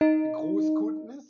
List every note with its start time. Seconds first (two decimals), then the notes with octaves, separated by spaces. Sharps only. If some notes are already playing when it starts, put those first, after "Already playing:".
0.01 D#4